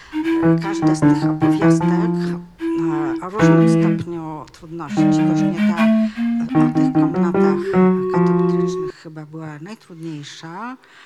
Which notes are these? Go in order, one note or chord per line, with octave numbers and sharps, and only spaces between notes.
D#4
E4
E3
E4
D#3
D3 D#4
D#3
D#3 E4
D#4
E3 E4
F3 E4
E4
E3 D#4
A3
G#3
G#3
D#3 G3
F#3
G3
G#3
A3
A#3
C4
D#3 B3
D#3 C4
D#3 C#4
F#3 F4
G3 F4
G4
F#3 F#4
F3